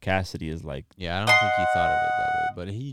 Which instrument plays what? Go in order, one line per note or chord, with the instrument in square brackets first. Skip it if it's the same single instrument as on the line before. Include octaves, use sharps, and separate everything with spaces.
[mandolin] D#5 C6 [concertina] F#5